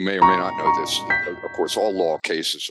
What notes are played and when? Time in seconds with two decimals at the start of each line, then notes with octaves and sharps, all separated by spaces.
0.22 A#5 C#6
0.66 A#5 C#6
1.10 G6 B6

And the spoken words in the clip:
may or may not know this. Of course, all law cases